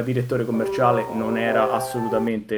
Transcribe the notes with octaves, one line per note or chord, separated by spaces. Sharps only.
G3
F#3
A#5
F2
G3
C3
G5
A5
G4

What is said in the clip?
direttore commerciale non era assolutamente